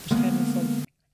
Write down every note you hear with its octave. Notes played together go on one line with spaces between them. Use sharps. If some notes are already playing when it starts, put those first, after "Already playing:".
D3 G#3 A#3 B3